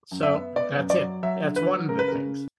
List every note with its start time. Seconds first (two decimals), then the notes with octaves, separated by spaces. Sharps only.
0.11 F#2
0.23 E5
0.34 B3
0.56 B3 D5
0.78 F#2
0.90 D5
1.01 F#3
1.23 F#3 E5
1.45 D3
1.56 B4
1.67 F#3
1.89 C#3 A#4
1.99 B4
2.08 A#4
2.12 C#3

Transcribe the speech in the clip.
So that's it. That's one of the things.